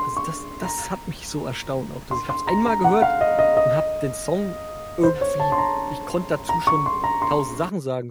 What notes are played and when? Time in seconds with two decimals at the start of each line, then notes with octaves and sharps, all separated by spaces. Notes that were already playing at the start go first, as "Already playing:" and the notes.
Already playing: C6
0.17 C#6
0.65 A#5
2.11 C6
2.30 C6
2.47 A#5
2.66 A#5
2.84 F#5
3.02 F5
3.21 D#5
3.39 D#5
3.57 D#5
5.03 C5
5.21 C#5
5.40 A5
5.52 C6
5.58 A#5
6.49 A#5
6.67 C#6
6.86 C6
7.04 A#5
7.22 C6